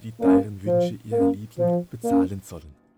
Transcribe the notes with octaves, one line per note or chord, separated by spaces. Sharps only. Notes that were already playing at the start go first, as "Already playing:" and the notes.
A#3 C#4
F3
A#3 C#4
F3
A#3 C#4